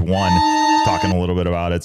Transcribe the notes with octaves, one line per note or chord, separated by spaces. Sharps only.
D#4 A5 A#5